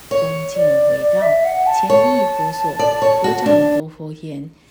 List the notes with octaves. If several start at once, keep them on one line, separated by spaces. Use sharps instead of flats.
C#5
D5
D5
E5
F#5
A5
C#5 A5
D5
C#5
F#4
D4